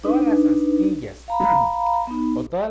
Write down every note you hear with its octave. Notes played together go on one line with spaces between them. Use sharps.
D4 D#4 B4
F5 A#5 B5
B3 D#4